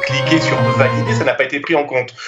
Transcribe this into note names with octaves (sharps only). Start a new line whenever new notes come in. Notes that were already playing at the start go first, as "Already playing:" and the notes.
Already playing: C#5
C3
D#3
C3
A#2 C5
A#2
A#2
A#2 B4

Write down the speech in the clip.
cliqué sur valider, ça n'a pas été pris en compte.